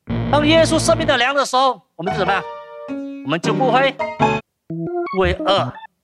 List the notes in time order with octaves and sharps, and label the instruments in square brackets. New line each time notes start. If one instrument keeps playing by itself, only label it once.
[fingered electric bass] A1 A#2
[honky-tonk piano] D#2 F#5
A#4 D5 A#5
C#4
D#3 F#3 G3 D4
D#5 A#5 C7
D2 B2 A3 C#5 G#5 A5
[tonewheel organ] E3
F4
C#6
D#2
D#4
B2
A5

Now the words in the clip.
当耶稣生命的粮的时候，我们就怎么样？我们就不会不会饿，